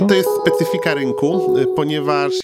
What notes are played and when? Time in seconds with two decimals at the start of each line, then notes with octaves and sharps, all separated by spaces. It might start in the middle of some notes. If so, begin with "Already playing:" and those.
0.09 B4
0.26 G#4
0.39 G#4
0.45 B4
0.62 B4
1.34 F#4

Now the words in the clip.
mnie to jest specyfika rynku, y, ponieważ